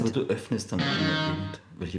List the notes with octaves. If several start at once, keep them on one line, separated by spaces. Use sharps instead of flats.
C#3
G3
D#3